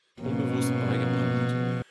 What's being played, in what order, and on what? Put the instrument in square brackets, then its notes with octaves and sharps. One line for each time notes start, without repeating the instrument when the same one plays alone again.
[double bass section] G#2 F3 A#3 C#4 [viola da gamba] B2
[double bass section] C#3 F3 B3